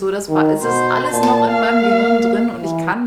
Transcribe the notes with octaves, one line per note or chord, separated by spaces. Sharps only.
D#3
B2 C5
A#2 A5
A#3 F5
E3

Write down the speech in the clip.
so. Das war, es ist alles noch in meinem Gehirn drin und ich kann